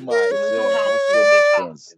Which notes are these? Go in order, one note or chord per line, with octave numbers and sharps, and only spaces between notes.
A#4
C#5
D5